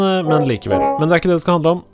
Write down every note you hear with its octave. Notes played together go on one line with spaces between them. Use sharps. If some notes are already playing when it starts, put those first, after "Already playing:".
G#2 D#3 F#3 A#3 B3
C#2 B2 G#3 C#4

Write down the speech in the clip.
eh, men, likevel. Men det er ikke det det skal handle om.